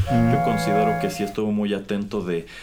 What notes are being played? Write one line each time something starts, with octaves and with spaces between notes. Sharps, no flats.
E3 C#5 F5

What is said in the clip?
Mm. Yo considero que sí estuvo muy atento de